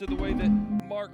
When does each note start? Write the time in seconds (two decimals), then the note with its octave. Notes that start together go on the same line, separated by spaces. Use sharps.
0.08 C#4
0.19 D#4
0.30 B3
0.40 G#3